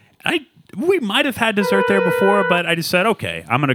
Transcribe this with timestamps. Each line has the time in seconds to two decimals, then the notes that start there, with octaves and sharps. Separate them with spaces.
1.62 A#4 B4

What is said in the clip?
I we might have had dessert there before, but I just said, okay, I'm going to